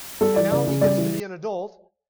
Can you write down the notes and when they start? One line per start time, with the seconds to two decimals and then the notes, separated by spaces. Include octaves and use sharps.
0.21 G3 A4
0.36 E3 D5
0.52 C#3 D5
0.67 C#3
0.81 G3 D5
0.98 E3